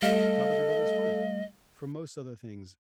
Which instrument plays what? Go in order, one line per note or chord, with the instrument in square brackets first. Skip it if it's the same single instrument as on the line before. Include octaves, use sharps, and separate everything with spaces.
[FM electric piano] G3 A3 F5 [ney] A4 [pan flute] D#5